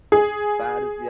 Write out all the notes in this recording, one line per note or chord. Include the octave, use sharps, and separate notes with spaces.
G#4